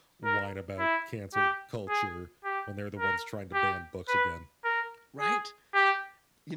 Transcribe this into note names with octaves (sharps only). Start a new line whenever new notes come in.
A#4
E4
G4
G#4
G4
A#4
G4
B4
A#4
G#4
G4